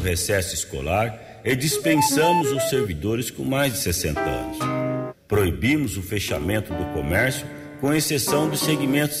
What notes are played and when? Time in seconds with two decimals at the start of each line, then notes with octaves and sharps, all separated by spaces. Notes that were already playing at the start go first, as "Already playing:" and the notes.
1.71 G#4
1.83 D5
1.96 A5
2.10 C#4
2.22 A5
2.43 G#4
2.56 E5
2.73 G#4
4.16 D#4 E4 G4
4.60 C3 D#3 F#3 G#3 D#6
6.28 B2
6.71 D3 D4
8.27 G#1 G3 C4 F#4 A#5 D6
8.61 D#3 F#3 C4 D4 C#6 G7